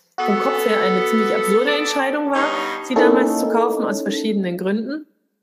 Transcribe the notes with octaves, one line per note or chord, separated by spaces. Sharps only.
B3 F#4 A4
A5 D6
G2 B3 D#4 C#5
A#3 C#4 D#4 E4 A4